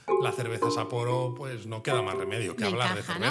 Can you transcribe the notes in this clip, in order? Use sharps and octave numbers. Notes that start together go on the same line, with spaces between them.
F#4 G4 A4 G#5
D4 F4 A#4 C6
F4
F#4 E5 F#5
G4